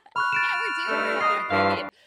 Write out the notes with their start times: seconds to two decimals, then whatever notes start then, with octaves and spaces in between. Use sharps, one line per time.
0.16 B5 C#6 F6 F#6
0.32 A6 D7 E7
0.87 G2 A3
1.21 D#5 C7
1.51 G2 E3 F3 F5